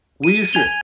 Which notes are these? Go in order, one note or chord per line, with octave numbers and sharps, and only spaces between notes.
D#7
G#5 G#6 F7 G7